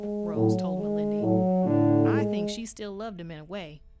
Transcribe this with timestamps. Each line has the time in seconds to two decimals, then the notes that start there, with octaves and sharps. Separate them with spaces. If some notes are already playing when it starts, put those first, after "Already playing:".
Already playing: G#3
0.35 A2 F#3
0.78 G#3
1.21 A2 F#3
1.65 A2 D3
2.08 G#3